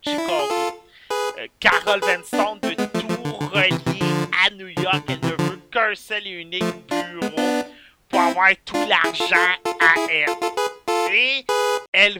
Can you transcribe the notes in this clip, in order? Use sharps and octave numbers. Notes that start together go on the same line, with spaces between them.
D4
E4
F4
G#4
F4 A4
G#4 B4
G#4 B4
G#4 B4
G#4 B4
B3 D4
A3 C4
G#3 B3
F3 A3
F3 A3
D3
D3
D3
C3 E3
C3 E3
D3 F3
D3 F3
D3
C3
C3 E3
D3 F3
F3 A3
D4 F4
G#3 B3
B3 D4
C4 E4
D4 F4
E4 G#4
F4 A4
F4 A4
F4 A4
F4 A4
E4 G#4
F4 A4
F4 A4
G#4 B4
F4 A4
G#4 B4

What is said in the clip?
Chicago. Euh, Carol Venstone veut tout relier à New York. Elle ne veut qu'un seul et unique bureau avoir tout l'argent à elle. Et elle